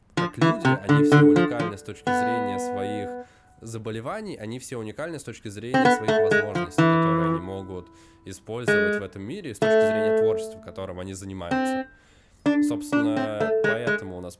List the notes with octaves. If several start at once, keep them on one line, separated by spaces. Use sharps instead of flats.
F3
E3
C3
D3
D3
F3
F3
B3
C4
B3
A3
G#3
F3
E3
G#3
A3
C4
D4
D4
C4
A3
G#3
G#3